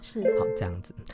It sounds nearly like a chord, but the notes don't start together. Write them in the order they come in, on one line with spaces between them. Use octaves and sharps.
A3 C5 A4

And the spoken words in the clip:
是好这样子，